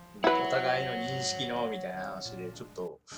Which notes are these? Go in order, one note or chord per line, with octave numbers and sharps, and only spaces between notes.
E4 B4 C#5 F#5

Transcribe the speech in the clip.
お互いの認識のみたいな話で、ちょっと